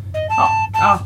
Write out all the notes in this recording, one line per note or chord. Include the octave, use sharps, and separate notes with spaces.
D#5
A5
A5